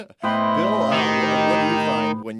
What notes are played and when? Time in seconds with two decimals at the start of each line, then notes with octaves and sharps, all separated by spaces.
0.23 A2 B3 B4 C5 D#5 E5 G5
0.92 D#3 D#4 G4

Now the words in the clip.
Bill, uh, what do you find when